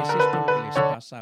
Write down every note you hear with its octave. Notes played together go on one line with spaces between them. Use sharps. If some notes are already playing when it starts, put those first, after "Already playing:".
Already playing: D3
A#4
B4
D3
B4
D3 C#5